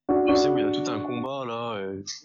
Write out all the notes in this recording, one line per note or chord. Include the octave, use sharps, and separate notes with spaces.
D4 F#4
D4 F#4